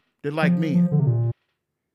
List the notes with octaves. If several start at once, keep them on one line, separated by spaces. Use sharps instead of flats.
F3
F3
D3
C3
A#2